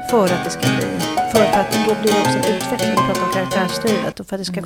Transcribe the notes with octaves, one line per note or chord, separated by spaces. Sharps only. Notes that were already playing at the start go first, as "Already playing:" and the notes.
Already playing: F#5
E2
C3 D#3 G#3
E2
C3 D#3 G#3
D#2
D#3 A3 D#4 G#4
D#2 F#5
D#3 A3 D#4 G#4 E5
D#2 G#5
D#3 A3 D#4 G#4
D#2
D#3 A3 D#4 G#4
C3 A5
F#3 A3
C3
F#3 A3
C3 C6
F#3 A3
C3
F#3 A3
D#2
D#3 A3 C4